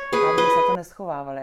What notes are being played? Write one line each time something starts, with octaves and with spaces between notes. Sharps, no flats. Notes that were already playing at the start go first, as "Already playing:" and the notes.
Already playing: C#5
G#4 B4
B4 D#5